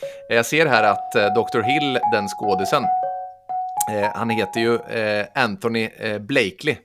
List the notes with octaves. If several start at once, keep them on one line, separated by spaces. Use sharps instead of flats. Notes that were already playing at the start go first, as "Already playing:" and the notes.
C#5
F#5
F5
F#5
F#5
G#5
F#5
F5
F#5
C#5
F#5
G#5
A#5
G#5
F5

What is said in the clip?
Eh, jag ser här att eh, Dr. Hill, den skådisen, Eh, han heter ju eh, Anthony eh, Blakely.